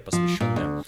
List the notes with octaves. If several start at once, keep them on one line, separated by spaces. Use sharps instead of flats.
F3
A#2
D2